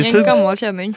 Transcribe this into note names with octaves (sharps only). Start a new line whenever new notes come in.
D4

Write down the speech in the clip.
En gammel kjenning.